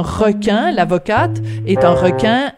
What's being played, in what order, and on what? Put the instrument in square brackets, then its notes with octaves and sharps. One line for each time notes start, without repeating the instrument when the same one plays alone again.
[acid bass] G#3
A2
[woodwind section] C3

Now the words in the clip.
requin, l'avocate est un requin